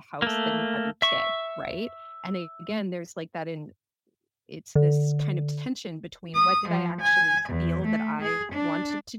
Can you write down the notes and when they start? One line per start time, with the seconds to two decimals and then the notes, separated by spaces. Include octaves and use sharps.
0.22 A3 A#3
1.02 E5 C#6
4.76 D3
6.34 D#6
6.69 F3
7.01 G#5
7.49 E2
7.83 A3
8.22 G#4
8.52 D4